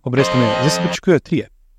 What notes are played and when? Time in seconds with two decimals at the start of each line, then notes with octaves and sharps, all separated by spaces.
0.18 F2 C5 D#5